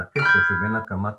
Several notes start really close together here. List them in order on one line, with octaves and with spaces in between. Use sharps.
D7 F6 B5 G6 G#6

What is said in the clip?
הקשר שבין הקמת